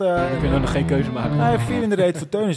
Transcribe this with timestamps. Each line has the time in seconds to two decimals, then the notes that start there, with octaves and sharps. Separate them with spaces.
0.17 C3
0.39 C2
0.53 F#1
0.68 E2
0.99 A3
1.24 D3
1.49 A#2
1.68 G2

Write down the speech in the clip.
eh, Die een- kunnen nog geen keuze maken. nou, vier in de reet voor Teunis.